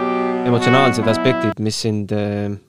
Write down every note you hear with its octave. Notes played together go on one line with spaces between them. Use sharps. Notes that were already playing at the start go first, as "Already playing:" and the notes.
Already playing: B2 F#3 G4
F#4
E4